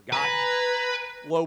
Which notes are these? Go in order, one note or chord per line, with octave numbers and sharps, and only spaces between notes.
B4 G#5 A#5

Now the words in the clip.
gotten. Low